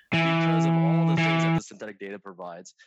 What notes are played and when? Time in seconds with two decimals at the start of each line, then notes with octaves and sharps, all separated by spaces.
0.13 E3
1.18 E3